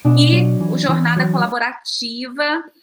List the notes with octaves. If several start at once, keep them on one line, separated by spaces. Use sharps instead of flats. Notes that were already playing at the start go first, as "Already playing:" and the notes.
B2 D4
F#3
E3
E3
F#3